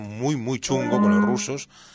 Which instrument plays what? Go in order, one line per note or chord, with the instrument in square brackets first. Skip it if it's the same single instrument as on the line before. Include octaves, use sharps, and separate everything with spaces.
[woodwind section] F#3
D4
G#3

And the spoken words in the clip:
muy, muy chungo con los rusos